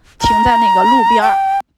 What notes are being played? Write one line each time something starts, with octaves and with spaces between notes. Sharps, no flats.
A#5
G5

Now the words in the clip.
停在那个路边儿。